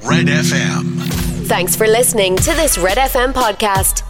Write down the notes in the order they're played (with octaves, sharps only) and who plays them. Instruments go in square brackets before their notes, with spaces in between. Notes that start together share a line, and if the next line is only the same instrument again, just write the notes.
[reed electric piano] G2 C#3 E3 F3 B3 F4